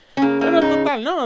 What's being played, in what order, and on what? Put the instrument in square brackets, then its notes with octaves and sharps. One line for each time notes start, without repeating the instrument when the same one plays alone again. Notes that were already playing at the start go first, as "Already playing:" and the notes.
[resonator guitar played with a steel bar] C#4
[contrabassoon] C#3 [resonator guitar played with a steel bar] A#3
[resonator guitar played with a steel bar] A#3
[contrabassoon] C#3 [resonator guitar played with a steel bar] D#4